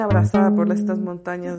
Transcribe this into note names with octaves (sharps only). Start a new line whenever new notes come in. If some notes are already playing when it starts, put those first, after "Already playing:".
G#2
G#3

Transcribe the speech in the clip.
abrazada por estas montañas,